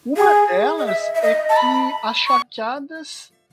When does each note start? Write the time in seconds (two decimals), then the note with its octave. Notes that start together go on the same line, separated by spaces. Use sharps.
0.16 G#4
0.78 D#5
0.86 E5
1.15 E5
1.22 D#5
1.49 A5
1.57 B5
2.27 C#6